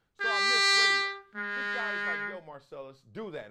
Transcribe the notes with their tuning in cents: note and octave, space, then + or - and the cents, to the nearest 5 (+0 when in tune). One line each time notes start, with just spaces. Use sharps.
G4 +15
G#3 -30